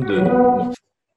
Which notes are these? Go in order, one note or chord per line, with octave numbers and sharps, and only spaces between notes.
F#4
B4
F#3
B3